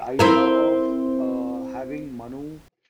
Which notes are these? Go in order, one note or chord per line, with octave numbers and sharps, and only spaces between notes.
C4 E4 A#4